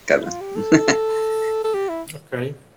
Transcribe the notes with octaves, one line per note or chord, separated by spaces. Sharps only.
D4
E4
F4
G4
A4
A4
G4
E4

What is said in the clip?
cada. ok.